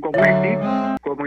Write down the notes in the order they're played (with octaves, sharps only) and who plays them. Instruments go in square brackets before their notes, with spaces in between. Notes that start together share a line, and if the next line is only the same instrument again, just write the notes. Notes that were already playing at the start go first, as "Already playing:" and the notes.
[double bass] D3 F#3 [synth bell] C#5 E5
[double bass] G#3 C4